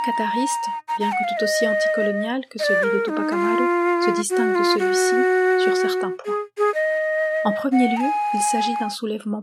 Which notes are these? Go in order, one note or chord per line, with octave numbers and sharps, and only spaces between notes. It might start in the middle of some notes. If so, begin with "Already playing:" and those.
Already playing: A#5
A#5
A#5
F#5
F5
D#5
D#5
D5
A#4
D#4
F4
F#4
F4
F#4
G#4
G#4
D#5
F#5
A#5
G#5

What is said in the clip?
qatariste bien que tout aussi anticolonial que celui de Tupac Amaru, se distingue de celui-ci sur certains points. En premier lieu, il s'agit d'un soulèvement